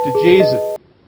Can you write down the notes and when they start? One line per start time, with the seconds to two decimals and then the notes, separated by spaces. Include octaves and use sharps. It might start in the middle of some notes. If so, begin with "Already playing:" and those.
Already playing: B4 A5
0.15 G#4
0.40 D#5